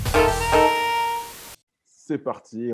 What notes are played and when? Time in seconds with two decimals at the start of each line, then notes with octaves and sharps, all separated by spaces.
0.14 D#3 A3 D#4 F4 A4
0.27 G4
0.40 A#4
0.52 D#3 A3 D#4 A4